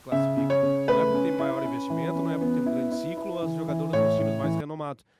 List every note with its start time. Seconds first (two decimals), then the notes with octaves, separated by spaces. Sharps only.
0.12 C#3 E5
0.37 C#3
0.50 C#5
0.63 C#3
0.88 A3 B4
1.14 C#4
1.39 E4
1.64 C#4
1.90 E3
2.15 C#4
2.41 B3
2.66 E4
2.92 E4
3.17 E4
3.42 E3
3.68 E3
3.93 A2 C#5
4.18 A2
4.44 E3